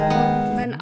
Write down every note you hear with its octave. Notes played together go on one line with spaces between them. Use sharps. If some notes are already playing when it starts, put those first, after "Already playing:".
Already playing: D#3 G#3 G#4
B3